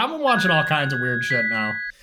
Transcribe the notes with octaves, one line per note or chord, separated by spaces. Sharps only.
G#6
F#6
G#6
B6